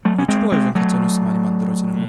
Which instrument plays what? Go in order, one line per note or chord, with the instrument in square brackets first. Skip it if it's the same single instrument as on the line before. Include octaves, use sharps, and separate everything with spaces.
[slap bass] F#3 A3
C#4
G#3 C4
G#3 C4
F#3 A3